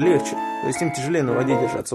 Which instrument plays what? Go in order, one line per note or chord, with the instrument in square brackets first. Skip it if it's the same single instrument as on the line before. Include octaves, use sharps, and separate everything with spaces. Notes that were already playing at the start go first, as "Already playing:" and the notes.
[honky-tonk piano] A3 C#4 [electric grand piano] D#4 E4 G#5
[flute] A5
[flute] F5 [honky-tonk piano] B6 C#7
[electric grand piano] C#3 E4 [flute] F4
[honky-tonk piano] A#4 C5 A#5 [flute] F5